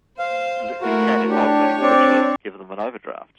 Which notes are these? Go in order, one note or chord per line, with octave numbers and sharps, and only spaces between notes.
C5 F5
A3 E4 F#4 A#4
D4 G4 C#5
C4 D4 D5